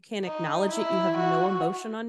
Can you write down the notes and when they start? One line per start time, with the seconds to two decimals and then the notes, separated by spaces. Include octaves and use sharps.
0.25 D#4
0.71 E4
1.17 F#4